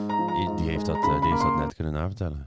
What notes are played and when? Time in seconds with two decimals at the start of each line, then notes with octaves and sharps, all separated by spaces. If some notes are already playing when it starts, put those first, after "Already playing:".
Already playing: G#2
0.09 A#5
0.19 F3
0.28 A#5
0.47 G#2
0.75 G#3
0.95 A#5
1.03 C#3 B5
1.22 B5
1.31 A#3
1.40 C6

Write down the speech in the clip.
Die heeft dat, eh, die heeft dat net kunnen navertellen.